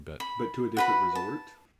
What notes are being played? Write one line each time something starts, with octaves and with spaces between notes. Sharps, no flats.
B5
F#4 B4 B5
A5